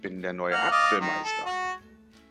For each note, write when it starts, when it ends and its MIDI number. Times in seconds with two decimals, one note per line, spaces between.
0.51 0.70 58
0.51 0.70 78
0.51 0.70 89
0.71 0.94 74
0.71 0.94 75
0.71 0.94 77
1.01 1.19 51
1.24 1.40 69
1.46 1.71 66